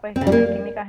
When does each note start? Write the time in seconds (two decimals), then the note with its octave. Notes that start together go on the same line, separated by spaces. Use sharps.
0.16 C4
0.21 C#3
0.27 G3
0.32 A#3